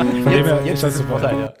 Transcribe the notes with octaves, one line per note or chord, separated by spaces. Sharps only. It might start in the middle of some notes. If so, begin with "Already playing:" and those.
Already playing: B2 B3
C#3 C#4
C#4